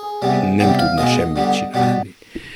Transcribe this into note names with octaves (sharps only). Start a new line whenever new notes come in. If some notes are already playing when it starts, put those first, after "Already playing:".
Already playing: G#4
C3 G3 B3
C3 G3 B3 G5
F5
B2 G#3 B3 D#5
D3 G3 B3
B2 G3 B3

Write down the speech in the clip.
nem tudna semmit csinálni